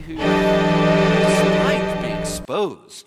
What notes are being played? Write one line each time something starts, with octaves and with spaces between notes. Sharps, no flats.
E3 F#3 D4 G4 A4 D#5